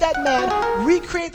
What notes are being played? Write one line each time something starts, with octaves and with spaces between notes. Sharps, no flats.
F#5
G5
F#4
G#4
A#4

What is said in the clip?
that man, recreate